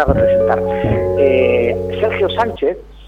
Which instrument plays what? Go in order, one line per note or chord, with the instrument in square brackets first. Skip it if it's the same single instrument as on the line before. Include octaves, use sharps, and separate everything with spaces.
[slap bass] E2
[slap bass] F#2 [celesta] C#5
[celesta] A4
G#5
[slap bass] G#2
[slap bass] F#2 [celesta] F#4
[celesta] C#5
A4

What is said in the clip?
a representar. Sergio Sánchez